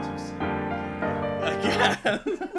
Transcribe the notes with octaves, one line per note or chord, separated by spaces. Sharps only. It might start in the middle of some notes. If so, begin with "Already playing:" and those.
Already playing: F2 D3 G3 A#3 G#5
F2 D3 G3 A#3 G5
F5
G2 D3 G3 A#3 D#5
D5
G4
G2 D3 G3 A#3 G#4
G#4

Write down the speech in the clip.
two syllables. I I. I guess.